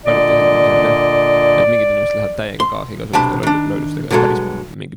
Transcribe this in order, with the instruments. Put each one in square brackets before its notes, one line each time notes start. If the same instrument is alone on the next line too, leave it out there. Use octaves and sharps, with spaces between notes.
[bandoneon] A#2 D3 D#5 [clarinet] D5
[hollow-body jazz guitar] C6
B1 C3 D4 A5 B5
D#3 D4
G2 B2 F#3 G#3 A4